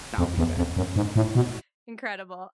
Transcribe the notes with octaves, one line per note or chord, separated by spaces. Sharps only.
F2
E2
F2
F#2
G#2
A2
B2